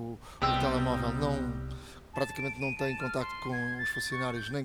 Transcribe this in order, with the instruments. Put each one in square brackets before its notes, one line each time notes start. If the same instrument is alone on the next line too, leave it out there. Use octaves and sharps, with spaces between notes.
[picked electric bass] C2 C3 [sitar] G3 [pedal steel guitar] B3 C4 D#4 [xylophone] G5 E6
[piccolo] A5
D7
D#7
A5
F6
C6
G#6
A6
A6
C#6
G6